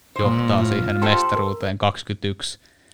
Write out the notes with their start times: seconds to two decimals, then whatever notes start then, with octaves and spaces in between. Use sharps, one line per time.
0.16 G#3 C5
0.57 F4
1.02 G4 A4 C5 C6
1.36 A#4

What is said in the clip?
johtaa mm. siihen mestaruuteen 21